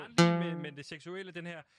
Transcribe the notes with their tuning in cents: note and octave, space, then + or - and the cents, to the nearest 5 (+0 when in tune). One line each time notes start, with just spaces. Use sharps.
F3 -40